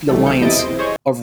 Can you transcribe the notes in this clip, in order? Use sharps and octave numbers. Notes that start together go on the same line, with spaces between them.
B1 E3 G3 A3
B1 G6 C#7
E2 C3 E4 D#5 A6 D7
C5
G#4 C5 C#5 D#5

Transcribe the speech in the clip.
the alliance of